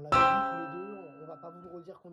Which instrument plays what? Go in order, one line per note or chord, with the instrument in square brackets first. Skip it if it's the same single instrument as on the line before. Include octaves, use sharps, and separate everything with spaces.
[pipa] C#3 G4 C5 [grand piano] E6